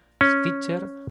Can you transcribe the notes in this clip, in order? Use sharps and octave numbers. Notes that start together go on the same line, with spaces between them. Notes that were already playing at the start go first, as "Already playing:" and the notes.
C#4